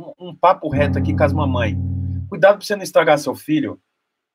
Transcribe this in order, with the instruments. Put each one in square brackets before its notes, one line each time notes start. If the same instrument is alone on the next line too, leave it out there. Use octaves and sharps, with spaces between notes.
[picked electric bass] F#2 C3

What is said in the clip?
um papo reto aqui com as mamães. Cuidado para você não estragar seu filho.